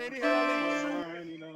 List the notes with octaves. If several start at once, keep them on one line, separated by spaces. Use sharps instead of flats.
D4 C5 D5 E5